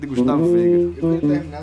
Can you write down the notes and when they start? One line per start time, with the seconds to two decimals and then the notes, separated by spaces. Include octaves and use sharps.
0.17 B2
0.24 C3
0.31 D3
0.39 E3
0.46 F3
1.02 E3
1.22 D3